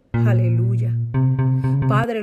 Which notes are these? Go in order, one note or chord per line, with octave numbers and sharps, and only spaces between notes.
A#2
C3
C3
C3
C#3
C3